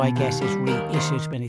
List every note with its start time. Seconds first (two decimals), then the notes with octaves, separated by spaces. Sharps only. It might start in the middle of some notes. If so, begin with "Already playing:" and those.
Already playing: B2
0.16 D#2
0.41 G3
0.67 D#2 A#4
0.93 D#3 C5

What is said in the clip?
I get it reissued? Many